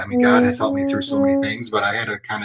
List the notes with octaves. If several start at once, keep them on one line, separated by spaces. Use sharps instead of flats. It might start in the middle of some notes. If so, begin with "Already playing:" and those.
B3
C#4
C#4